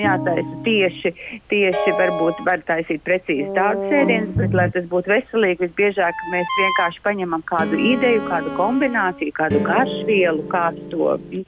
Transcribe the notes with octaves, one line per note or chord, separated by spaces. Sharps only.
C3 A3 C#4 D#4
G#4 D5 D#5 F5 G#5 C#6
G3
F#3 D4 E4
A2 D#3 G3
A5
C6
E2 G#3 C#4
D3 F3 G3 G#3 D4 A4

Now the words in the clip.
jātaisa tieši, tieši varbūt var taisīt precīzi tādus ēdienus, bet, lai tas būtu veselīgi, visbiežāk mēs vienkārši paņemam kādu ideju, kādu kombināciju, kādu garšvielu, kādu to, nu,